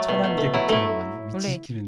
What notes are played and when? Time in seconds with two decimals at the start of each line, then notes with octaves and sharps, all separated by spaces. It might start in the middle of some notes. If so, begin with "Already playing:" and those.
Already playing: F#3 A3
0.08 B2
0.24 B2
0.38 A3
0.53 F#3 E4
0.69 A3 E4